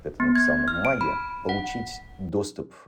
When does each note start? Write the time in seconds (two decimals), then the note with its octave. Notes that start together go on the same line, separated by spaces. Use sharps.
0.20 B3
0.36 G#6
0.68 F6
0.85 D7
1.01 B5
1.49 F#5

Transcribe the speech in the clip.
ты это написал на бумаге, получить доступ